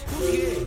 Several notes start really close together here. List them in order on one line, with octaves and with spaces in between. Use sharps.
F#4 C5 F4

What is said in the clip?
Por quê?